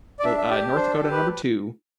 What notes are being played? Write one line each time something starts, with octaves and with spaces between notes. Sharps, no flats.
D5
D4 E5
E5
G4 D5
D4 C5
A4
G4
B4